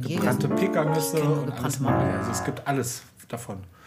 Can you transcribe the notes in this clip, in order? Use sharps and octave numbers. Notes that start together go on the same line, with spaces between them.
G#2 G3
A3 D4 F4
C#4 A#4 G#5
A1 F#2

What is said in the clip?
Gebrannte. Pekannüsse nur und gebrannte alles mögliche. Mandeln. Also es gibt alles davon.